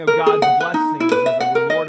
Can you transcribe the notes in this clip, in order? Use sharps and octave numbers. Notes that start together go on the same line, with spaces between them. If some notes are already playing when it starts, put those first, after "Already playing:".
A#4
G#4
F#5
B4
D#4
E4
B4
E5
F#5
A#4
D#5